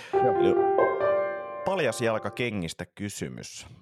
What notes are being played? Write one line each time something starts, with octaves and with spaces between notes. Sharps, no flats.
G4
F4
G4
C5
D5